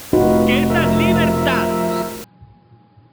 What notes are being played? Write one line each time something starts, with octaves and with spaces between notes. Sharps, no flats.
F1 D#4 F4 F#4 B4
F3 A#4 E5